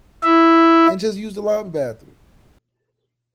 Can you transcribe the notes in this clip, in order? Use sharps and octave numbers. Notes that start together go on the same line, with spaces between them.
E4 E5